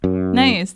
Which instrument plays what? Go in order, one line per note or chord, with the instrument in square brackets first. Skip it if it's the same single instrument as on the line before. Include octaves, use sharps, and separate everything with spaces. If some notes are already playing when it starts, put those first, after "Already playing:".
[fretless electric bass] F#2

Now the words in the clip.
Nice.